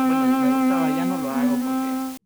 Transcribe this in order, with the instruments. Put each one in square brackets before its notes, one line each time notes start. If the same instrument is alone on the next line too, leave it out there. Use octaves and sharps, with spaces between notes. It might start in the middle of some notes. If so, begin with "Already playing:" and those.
Already playing: [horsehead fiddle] C4
B3
C4